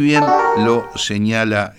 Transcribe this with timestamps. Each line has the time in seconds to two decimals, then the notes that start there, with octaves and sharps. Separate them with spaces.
0.16 A4
0.22 D4
0.27 F#4
0.33 G4
0.39 A#4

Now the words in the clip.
bien lo señala